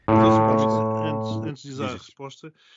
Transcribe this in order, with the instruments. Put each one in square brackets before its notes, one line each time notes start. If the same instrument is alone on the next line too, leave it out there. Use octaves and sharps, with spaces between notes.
[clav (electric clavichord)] A2